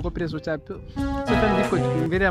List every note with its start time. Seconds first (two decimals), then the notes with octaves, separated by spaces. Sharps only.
0.96 C#4
1.26 B2 A#3 B3 D#5 E5 G#5
1.71 C3 B3